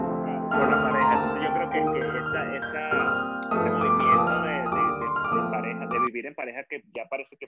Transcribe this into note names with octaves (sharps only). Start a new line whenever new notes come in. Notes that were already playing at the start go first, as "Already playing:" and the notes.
Already playing: D2 C3 F3 A3 C4
D#2 D3 A3 C4 F6
D#6
F6
C6
A#5
D#2 D3 A3 C4 A5
G5
D#2 D#3 A#3 G5
D#6
G6
F6
D#6
F6
A#2 G3 A#3
G6
A#2 G3 C4 F6
D#6
F6
G2 F3 A3 D#6
D6
D6
C2 A#2 F3 D#6
F6
D#6
D#2 D3 G3 D6
C6
F6
D6
A#2 F3 A3 C4 D#6
D6